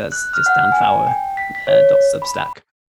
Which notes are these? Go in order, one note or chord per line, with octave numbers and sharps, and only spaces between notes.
F#6
F6
F#5
G#5
G5
B6
B6
C#5
B5